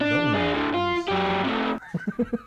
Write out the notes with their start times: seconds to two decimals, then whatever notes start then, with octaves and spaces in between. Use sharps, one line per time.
0.01 D4
0.34 D4 G#4
0.54 A2 D3
0.74 F4
1.08 F#3 G4
1.44 C3 A3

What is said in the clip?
Dá um, um lencinho aí.